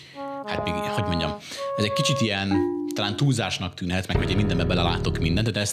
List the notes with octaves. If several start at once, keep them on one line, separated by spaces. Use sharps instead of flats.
C#4
G#3
C#5
C#5
D4 F4
D1 E2